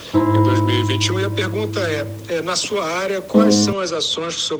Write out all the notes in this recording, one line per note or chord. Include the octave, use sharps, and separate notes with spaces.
G#2 E4 C5 A#5
G#2